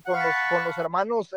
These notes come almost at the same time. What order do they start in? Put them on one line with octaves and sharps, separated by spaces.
F#5 C#6 F5 B5 A5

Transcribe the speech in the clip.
con los, con los hermanos